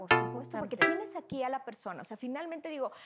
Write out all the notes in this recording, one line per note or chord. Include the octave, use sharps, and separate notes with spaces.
B2 F4 A4
E4 G4